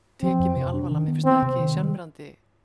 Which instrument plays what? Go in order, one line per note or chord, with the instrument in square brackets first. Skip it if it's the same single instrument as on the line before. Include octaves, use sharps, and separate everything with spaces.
[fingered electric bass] F3 [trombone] C4
[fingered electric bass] F2
C3
D4
D#3
B3
[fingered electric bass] B3 [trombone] C4
[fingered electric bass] C3
D#3
G3